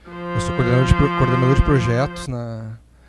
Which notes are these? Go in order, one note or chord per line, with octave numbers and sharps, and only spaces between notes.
F3 C5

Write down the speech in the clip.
Eu sou coordenador de, coordenador de projetos na,